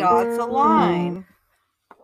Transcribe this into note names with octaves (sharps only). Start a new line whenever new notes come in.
A#3
A#3
A3
F3
F3